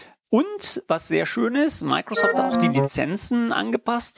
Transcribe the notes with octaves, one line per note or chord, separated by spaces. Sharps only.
G#3 A#4
F#3 C4
F3 A#3
C#3